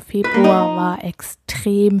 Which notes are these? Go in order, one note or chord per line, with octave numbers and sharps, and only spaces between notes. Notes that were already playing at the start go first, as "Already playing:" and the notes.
B4
A#3
D#4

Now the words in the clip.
Februar war extrem